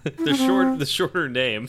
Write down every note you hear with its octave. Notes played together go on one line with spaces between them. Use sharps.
E4
C#4
C4